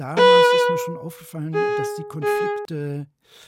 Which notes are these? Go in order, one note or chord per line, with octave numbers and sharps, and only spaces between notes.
B4
G#4
G#4